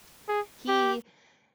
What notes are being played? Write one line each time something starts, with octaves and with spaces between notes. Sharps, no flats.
G#4
G4